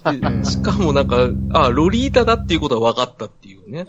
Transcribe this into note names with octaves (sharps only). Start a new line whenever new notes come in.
C2 F2 G#2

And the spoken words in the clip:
でうんしかもなんか、あ、ロリータだっていうことは分かったっていうね。